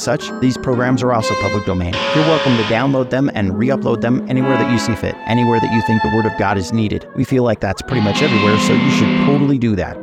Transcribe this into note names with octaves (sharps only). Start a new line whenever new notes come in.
A3 C#6 G6
G3 C4 D4
C5 C6
A2 G#3 C#5
G#3
C#4 E4
A5
D#2 G#4
E2 G2 C5